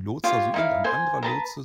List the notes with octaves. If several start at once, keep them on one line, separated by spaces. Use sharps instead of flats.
F4 G4 C#5
D#4 E4 F5
C5 G#5
B4 A5 A#5